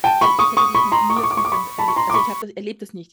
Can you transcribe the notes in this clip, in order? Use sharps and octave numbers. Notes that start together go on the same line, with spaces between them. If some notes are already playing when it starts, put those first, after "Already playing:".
G5 A5
B5 C#6
C#6 D#6
C#6 D#6
B5 C#6
A#5 C6
C#6
D6
C#6
D6
C#6
D6
B5 C#6
A5 B5
C#6
A#5 C6
D6
B5 C#6